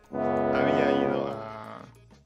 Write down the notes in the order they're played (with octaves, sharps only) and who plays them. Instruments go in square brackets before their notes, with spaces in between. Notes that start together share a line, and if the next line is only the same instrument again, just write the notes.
[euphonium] C#2 [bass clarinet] F#2 [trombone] B3